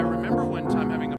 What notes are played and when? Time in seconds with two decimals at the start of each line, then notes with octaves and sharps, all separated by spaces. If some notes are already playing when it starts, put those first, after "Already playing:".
Already playing: D#2 C#3 F3 A#3 C#4
0.28 F2 D3 F3 A#3
0.65 C#2 B2 G#3